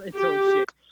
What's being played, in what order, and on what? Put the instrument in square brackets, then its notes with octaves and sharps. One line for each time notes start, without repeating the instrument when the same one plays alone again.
[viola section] G4